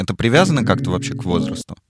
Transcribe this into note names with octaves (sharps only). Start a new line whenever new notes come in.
A#2 C#3
B2 D#3
G#2 B2
A#2 C#3
G#3 B3
A#3 C#4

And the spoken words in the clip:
Это привязано как-то вообще к возрасту?